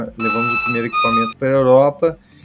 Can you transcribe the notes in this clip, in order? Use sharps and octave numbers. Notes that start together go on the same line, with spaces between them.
E6
D#6